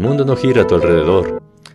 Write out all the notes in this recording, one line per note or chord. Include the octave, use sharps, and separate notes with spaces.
B3 E5 E6
G1 B4 B5
F#2 A4 A5
E3 C5
G1 B4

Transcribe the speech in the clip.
mundo no gira a tu alrededor.